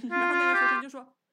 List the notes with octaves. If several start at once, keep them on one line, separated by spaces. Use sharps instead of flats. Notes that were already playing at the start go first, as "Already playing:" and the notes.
F4
F4
G4